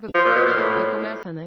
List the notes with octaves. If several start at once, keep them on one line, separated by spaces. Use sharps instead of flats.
F3
A#2
B2
A#2
A2